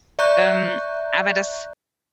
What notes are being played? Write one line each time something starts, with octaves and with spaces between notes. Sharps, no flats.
D5 E5 A#5 C#6 F#6 G6